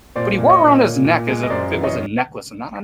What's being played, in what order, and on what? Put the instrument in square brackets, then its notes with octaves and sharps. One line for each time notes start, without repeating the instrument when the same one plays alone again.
[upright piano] A#2 C5 D5
A#2
C#5 D#5
A#2
A#2
A#2
G#3
D#5
F#2 C5 D5
E3
C#5 D#5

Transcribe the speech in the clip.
but he wore around his neck as if it was a necklace and not on